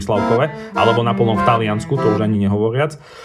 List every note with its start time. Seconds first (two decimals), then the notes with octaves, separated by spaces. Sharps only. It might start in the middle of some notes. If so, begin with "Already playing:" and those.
0.15 A#3 C4 E4 A#4 F5
0.45 A3
0.75 G3 E4 A#4 F5
1.05 G3
1.36 F4 C5 F5
1.66 E3
1.95 F3 C4 E4 G4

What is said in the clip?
Slavkove, alebo Napoleon v Taliansku, to už ani nehovoriac.